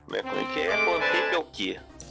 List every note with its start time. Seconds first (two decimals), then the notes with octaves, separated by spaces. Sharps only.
0.24 C4
0.67 G#3 A3 D6
0.99 D4 A4 B4 C5 G#5 A5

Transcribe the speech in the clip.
Né, como é que é? Com tape é o quê?